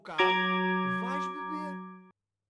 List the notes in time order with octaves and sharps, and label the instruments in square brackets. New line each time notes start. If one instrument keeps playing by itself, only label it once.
[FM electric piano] F#3 A#5 D6 G#6